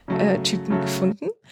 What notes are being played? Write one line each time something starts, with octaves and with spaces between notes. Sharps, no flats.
C#3 F#3 A3
C#3 F#3 A3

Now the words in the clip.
äh, Typen gefunden.